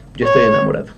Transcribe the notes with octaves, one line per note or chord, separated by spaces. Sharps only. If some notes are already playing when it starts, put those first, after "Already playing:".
C#5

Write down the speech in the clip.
yo estoy enamorado.